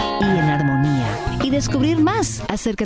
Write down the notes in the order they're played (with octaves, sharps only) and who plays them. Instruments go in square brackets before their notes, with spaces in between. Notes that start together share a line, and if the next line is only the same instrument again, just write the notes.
[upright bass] D3 [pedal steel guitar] F4 G#5
[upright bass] E1 A2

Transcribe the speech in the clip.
y en armonía y descubrir más acerca